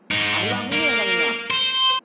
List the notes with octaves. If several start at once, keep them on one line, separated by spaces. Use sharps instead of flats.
G#2 D#4
A#3 A#4
C5